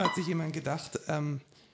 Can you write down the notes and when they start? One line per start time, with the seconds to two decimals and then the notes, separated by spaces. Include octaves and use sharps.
0.05 B5